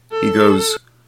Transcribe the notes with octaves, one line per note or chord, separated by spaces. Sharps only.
A4